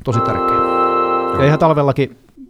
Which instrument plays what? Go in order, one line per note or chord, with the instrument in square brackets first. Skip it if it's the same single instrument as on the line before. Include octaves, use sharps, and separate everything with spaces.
[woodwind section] F2 A#2 C4 G4 C6 E6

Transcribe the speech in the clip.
tosi tärkeä. Joo. Ja ihan talvellakin,